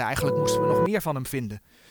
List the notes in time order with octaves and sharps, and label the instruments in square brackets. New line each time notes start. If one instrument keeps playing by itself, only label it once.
[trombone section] A2 F#3 B4